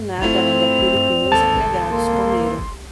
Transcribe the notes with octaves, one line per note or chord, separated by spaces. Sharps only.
A3 C4 E4 F4 F7
G#1 A4 A5
A#3 C6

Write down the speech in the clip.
nada além daquilo que meus empregados comeram